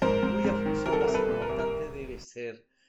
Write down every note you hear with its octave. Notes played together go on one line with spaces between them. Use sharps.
G#2 A#4 C5
G#2
G#2
D#3
C2 A#4
A4
A#4
C2
A4 B4
A#2
A#4
C2
A#4